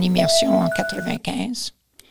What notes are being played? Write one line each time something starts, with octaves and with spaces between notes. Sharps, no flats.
E5
F#6